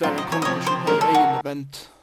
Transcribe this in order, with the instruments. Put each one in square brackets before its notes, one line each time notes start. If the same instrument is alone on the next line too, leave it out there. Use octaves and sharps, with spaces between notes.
[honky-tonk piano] A2 F#3 C4 [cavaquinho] F4
[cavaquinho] D#5
C#5
D#5
[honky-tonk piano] C3 F3 C4 [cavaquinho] C#5
[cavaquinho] C5
[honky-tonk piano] D#3 F#3 A#3 [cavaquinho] A#4
[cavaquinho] A4
F#4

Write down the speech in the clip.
var en konkur som hej egen event